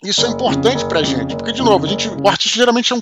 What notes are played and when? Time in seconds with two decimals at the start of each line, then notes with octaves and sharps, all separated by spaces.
0.18 F#1
0.46 F2 C#3
0.75 F#1
1.03 F2 C#3
1.30 F#1
1.59 F2 C#3
1.87 F#1
2.15 C#3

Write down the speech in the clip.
Isso é importante pra gente, porque, de novo, a gente, o artista geralmente é um